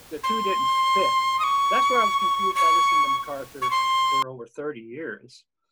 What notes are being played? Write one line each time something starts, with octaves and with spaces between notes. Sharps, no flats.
C6
D#6
C#6
C#6
C#6
C6